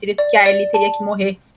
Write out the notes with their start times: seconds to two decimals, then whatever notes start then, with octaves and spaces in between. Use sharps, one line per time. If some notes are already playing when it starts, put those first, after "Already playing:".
0.18 D5
0.46 D5
0.74 A5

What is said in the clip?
deles que a Ellie teria que morrer